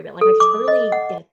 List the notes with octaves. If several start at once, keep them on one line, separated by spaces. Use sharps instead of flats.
A4
D6
D#5
F#5